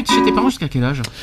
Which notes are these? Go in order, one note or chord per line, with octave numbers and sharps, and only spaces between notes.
A3 C#4 F#4 B5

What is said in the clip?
chez tes parents jusqu'à quel âge?